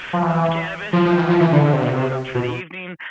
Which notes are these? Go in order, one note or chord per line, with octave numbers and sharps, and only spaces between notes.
F3
E3
F3
F3
E3
F3
E3
D3
D3
C3
B2
C3
B2